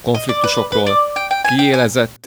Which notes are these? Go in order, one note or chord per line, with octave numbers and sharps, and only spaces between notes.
D#5
D5
B4
B4
D5
G5
G5
G#5
G5
G#5